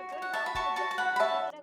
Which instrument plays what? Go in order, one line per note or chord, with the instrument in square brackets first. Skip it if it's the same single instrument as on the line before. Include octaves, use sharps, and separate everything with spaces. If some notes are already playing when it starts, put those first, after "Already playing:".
Already playing: [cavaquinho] F#4
C#5
F#5
C#5 E5 A5
B5
F#4 A5 C#6
F#4 A5 C#6
A5
F#4 F#5 B5
B5
C#5 E5 A5